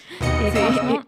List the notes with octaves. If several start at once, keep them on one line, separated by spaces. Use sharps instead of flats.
D#2 B2 D#5 C#7
C#3 D#5 E6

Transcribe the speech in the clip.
Et franchement...